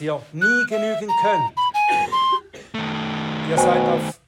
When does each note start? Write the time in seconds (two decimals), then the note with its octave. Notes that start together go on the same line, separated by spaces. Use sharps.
0.42 F#6
0.71 E5
1.09 A#5
1.57 B5
1.74 G#5
2.12 C6
2.75 D#3 A3
3.57 B2 C5 G5 G#5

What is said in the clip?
ihr nie genügen könnt. Ihr seid auf